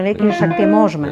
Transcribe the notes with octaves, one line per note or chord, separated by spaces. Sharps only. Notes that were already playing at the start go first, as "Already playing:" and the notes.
G#3
F4
E3
F4
D#4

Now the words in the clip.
lieky, že však tie môžeme.